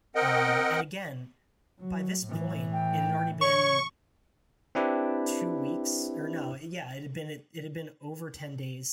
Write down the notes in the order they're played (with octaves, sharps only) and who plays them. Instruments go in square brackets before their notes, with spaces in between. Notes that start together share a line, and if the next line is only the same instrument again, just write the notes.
[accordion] C4 A#4 D#5 F#5 G5
[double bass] F#3
A2 E3
[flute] G5
[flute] C#5 [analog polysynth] C#6
[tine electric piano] C4 D4 E4 G4 B4